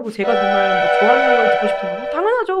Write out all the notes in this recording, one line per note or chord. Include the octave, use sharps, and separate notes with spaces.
B4 D5 E5 F#5 G5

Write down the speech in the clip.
뭐 제가 정말 뭐 좋아하는 걸 듣고 싶으니까 뭐 당연하죠.